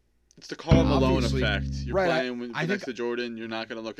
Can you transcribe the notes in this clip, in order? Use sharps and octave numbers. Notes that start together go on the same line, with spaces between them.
C#2 F#3 C4